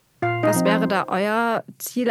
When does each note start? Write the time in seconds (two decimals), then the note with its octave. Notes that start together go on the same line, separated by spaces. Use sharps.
0.22 A#2 F4 F5
0.43 D#4 D#5
0.55 F3 C4
0.66 C5